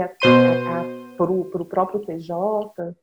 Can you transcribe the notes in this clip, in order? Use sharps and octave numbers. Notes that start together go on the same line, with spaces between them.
B2 C5 C6 D#7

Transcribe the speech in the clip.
a, a, a para o próprio TJ,